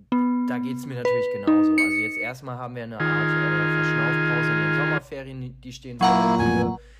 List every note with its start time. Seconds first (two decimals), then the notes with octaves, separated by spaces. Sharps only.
0.12 B3
1.05 B4
1.47 D#4
1.78 C#7
3.00 D#3 F4 G#4
6.01 A#2 F#3 A#3 E4 F#5 A#5
6.39 F2 A2 F3 G#5